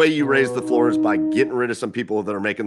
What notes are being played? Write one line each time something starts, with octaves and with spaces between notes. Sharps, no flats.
B2
D#4